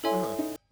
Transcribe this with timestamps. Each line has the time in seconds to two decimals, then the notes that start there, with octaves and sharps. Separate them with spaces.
0.03 E4 A4 C#5 E5 G#5 C6
0.38 D#4